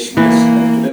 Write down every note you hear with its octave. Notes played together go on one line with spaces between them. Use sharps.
E3 A#3